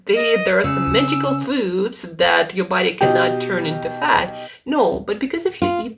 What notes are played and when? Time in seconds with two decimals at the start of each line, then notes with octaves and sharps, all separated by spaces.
0.15 D#5
0.64 C#3 E6
3.01 B2 D#4 G4
5.62 F4